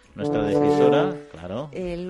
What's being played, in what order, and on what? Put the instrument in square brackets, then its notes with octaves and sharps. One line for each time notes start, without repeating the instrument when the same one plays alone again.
[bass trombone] D3
[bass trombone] D3 [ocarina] B4
[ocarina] A4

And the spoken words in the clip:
nuestra decisora. Claro. El